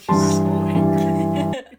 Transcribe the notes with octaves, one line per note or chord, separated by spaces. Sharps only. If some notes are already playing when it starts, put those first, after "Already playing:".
G2 E3 G3 A5 C6
G2 E3 G3